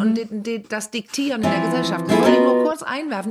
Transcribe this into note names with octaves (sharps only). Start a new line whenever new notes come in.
E3 F3 C4 E4
F3 A3 D4 E4 F4 G#4
B3 F4 F#4 A#4 B4 D#5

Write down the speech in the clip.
und den, den, das Diktieren in der Gesellschaft. Das wollte ich nur kurz einwerfen.